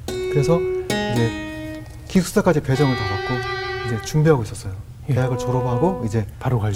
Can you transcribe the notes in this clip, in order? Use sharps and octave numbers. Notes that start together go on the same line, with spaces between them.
F#4
G#3
D#4
F#4 G4
B3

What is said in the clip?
그래서 이제 기숙사까지 배정을 다 받고 이제 준비하고 있었어요. 예. 대학을 졸업하고 이제 바로 가려고.